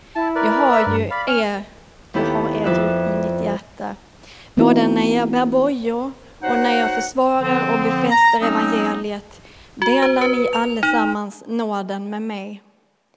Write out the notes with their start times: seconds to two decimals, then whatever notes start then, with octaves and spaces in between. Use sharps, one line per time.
0.15 E4 A5
0.35 A#4 B4 D5
0.71 E5
0.87 G2
1.11 D5 F5 B5
1.27 C#4 G#5 C#6 F6
2.14 D#2 B3 E4 G4 A4
2.64 F2 D5 E5 F#6
4.57 E3 B3 C4 D#4 E4 F#4
6.43 D#4 F#4 C5 C#5 F#5
7.40 D3 F3 C4
8.10 A#5
8.41 F#3 A#3 C4 C#4 D#4
9.82 F#4
10.02 C5
10.21 B4
10.53 F7
10.83 D#4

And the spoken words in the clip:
Jag har ju er, jag har er ju i mitt hjärta, både när jag bär bojor och när jag försvarar och befäster evangeliet delar ni allesammans nåden med mig.